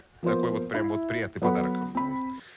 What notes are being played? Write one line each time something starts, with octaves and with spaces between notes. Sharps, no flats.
F3 A#3 B3 C5
E4 E5
F#3 B3 A4 F#5 B5
C4 B5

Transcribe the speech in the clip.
Такой вот прям вот приятный подарок.